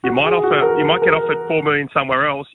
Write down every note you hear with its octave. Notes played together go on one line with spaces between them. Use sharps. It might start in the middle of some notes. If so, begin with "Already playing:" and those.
F#4
G#4
F#4
A#4
A#4